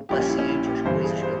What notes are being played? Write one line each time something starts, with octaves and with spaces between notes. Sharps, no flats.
A#1 A#2 G3 G4
C#4
E4
C#4
E4
G4
G1 G2 E3 G3 C5
G#4
C5